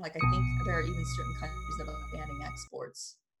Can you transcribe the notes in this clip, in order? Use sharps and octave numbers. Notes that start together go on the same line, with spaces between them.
A#1 B2 D#6 C#7